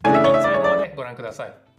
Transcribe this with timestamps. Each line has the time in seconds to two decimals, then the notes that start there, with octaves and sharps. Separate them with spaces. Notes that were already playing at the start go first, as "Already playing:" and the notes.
0.04 C#3 E3 A3 D4 G#5
0.14 E5
0.24 C#5
0.34 E5
0.44 D5
0.54 C#5
0.64 D5